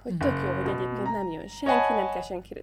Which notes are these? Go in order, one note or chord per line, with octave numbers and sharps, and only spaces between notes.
F#1
B2
A#5
C#5 D#5 F#5 G#5 A5 B5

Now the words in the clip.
Hogy mm. tök jó, hogy egyébként nem jön senki, nem kell senkire.